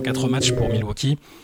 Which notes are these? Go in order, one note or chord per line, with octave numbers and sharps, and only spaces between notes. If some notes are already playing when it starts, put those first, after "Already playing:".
Already playing: C3
B2
A#2